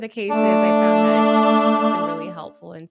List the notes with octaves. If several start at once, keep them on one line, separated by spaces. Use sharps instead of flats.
A3 D4